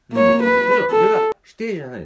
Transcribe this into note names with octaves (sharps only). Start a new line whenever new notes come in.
A#3 C#5
B4
A4